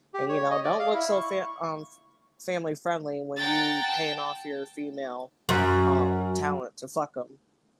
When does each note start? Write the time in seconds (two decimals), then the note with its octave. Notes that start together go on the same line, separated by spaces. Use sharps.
0.14 G4
0.29 C#5
0.50 D#5
0.64 D5
0.79 F5
0.94 E4
1.12 C#6
1.31 C#6
3.36 F#5 G5 A#5 A6
3.86 G5 A5
5.49 F#2